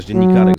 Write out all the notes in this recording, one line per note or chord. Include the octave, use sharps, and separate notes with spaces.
F#3